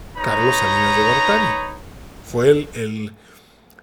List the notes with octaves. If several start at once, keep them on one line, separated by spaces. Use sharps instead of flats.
D#4 B4 C#5 A#5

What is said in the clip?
Carlos Salinas de Gortari. Fue el, el,